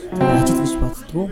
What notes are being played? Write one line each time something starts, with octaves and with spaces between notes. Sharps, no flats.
F#3
C4
E4